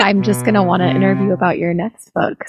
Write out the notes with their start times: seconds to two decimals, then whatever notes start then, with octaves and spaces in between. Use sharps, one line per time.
0.18 B2
0.78 C3